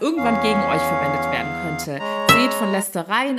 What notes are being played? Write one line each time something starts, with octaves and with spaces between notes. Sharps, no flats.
E2 C#4 F5
G#3 C#5 A#5
E5